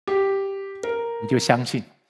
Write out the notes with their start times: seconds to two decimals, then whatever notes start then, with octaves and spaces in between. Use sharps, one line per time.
0.07 G4
0.83 A#4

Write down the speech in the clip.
你就相信，